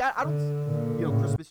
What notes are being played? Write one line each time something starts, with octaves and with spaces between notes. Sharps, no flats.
D3
A#2 D3
A2 C#3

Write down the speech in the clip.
I, I don't you know Christmas